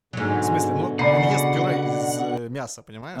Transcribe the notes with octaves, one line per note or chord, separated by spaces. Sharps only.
G#2 B2 D3 F#3
C#3 D5 F#5 B5 C7